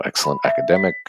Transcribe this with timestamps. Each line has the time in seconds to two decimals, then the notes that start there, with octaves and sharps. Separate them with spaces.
0.24 B5
0.45 E5
0.76 B6